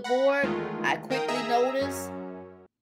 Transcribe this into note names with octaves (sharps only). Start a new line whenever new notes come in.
F#5 B5 A#6
E2 D#3 G#3 A3 F4
D#3 A#4 F5 G5 D#6
G#4 D#5 E5 A#5 E6
F#2 C#4